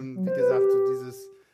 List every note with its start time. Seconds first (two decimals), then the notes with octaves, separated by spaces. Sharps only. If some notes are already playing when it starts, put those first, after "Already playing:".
0.15 F#3
0.27 C5
0.39 B4
0.51 G4